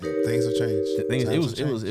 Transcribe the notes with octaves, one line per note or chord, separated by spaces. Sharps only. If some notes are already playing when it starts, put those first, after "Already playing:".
D#4 G4 A#4 B4 C#5